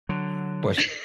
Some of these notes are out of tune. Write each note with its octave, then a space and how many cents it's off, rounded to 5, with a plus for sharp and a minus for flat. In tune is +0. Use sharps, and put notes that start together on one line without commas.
D3 +5 F#3 +0